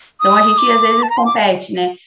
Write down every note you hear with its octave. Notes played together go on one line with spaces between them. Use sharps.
D#6
D6
A5
A#5
C6
D6